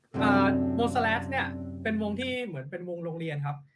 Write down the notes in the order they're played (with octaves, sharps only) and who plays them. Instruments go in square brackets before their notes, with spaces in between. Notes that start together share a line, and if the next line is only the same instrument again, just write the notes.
[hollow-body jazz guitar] F#2 A2 C3 [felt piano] A3 C4 D4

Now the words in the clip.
อ่า วง Slash เนี่ย เป็นวงที่เหมือนเป็นวงโรงเรียนครับ